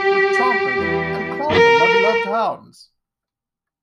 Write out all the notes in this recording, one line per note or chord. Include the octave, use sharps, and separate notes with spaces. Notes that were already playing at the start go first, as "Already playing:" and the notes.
Already playing: G4
E2 E3 G3
A#4